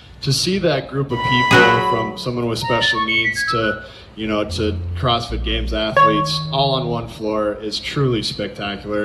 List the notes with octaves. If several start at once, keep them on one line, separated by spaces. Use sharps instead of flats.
B5
F#3 F#4 G#4
A#5
A6
C#6
C#7
B6
G#6
E6
F#6
F2
A#1
D#3 C#5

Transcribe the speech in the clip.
to see that group of people from someone with special needs to you know to CrossFit Games athletes all on one floor is truly spectacular.